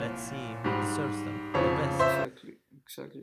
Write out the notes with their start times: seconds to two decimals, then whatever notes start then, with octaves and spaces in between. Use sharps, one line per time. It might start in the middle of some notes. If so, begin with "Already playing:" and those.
Already playing: C2 A#2 F3 C#5
0.64 G#2 G3
1.54 F2 C#3 F3 C#5
1.99 C5 E5